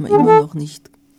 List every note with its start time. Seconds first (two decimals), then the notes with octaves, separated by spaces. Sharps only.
0.11 G#4
0.16 D4
0.21 B3
0.26 A4